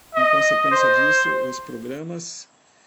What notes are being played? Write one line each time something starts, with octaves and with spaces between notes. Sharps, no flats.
D#5
C5